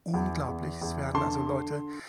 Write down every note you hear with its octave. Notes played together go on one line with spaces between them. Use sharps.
E2
E2
E2
D3 A5 C6
D3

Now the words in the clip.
Unglaublich. Es werden also Leute